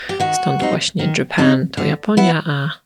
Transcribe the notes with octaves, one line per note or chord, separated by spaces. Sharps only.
G4
D#3 F#4
G3 C4 D#4
D#3
G3 C4 D#4
D3
B3 E4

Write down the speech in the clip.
Stąd właśnie Japan to Japonia, a